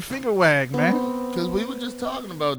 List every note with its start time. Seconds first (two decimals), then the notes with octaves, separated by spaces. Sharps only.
0.74 B3 C4